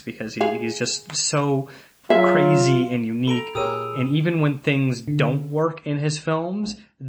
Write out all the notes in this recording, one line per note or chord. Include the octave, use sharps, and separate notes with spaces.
G#4 F5
F#3 F4 G#4 E5
A4 A#5 B5 D7 F7
A#2 G4 G#4 A#4 C#5 D#6 E6 D#7
D3